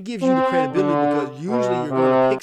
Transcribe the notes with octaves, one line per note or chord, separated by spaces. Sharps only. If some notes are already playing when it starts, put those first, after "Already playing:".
C4
D3
B2
C3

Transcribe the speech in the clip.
gives you the credibility because usually you're going to pick